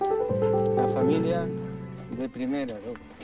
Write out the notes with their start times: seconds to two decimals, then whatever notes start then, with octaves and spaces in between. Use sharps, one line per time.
0.01 G4
0.11 A4
0.20 B4
0.29 A2 G3 C5
0.42 A4
0.53 G4
0.65 A4
0.77 G4
0.89 G4
1.01 C3 F#3 A3 A4
1.12 A4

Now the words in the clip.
La familia de primera, loco,